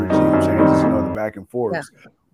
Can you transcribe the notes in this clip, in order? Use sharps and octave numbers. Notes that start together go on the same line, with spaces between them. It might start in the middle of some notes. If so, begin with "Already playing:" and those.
Already playing: F#2
D#3 G3 C4 D#4
F#2
D#3 G3 C4 D#4
F2